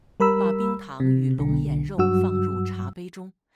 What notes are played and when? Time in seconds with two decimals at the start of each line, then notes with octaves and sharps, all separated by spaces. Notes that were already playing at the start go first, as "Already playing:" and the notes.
0.20 G3 A#4 B5 E6
1.00 C3
1.39 B1 D3
1.98 G2 F#3 F#4 E6